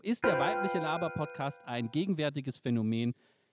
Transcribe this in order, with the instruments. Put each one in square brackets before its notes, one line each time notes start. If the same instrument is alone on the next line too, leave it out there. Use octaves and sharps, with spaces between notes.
[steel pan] F4 C5 B5 [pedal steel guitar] B4 F5 G5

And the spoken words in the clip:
Ist der weibliche Laber-Podcast ein gegenwärtiges Phänomen?